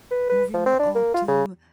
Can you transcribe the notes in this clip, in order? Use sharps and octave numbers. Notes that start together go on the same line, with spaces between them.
B4
B4
F3
C4
D4
A#3
F4
C#3